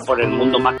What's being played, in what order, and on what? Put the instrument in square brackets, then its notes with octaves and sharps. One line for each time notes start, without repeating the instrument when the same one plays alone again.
[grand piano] C3